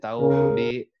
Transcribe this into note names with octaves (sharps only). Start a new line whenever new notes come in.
C#3 A#4
A#4
G#4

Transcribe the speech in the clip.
tahu di